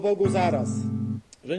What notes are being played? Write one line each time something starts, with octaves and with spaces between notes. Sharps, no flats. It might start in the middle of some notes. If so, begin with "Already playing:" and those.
G#2 C3 A3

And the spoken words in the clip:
Bogu zaraz, że